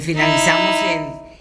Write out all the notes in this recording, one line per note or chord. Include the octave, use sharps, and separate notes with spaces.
D#4 E4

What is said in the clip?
finalizamos el,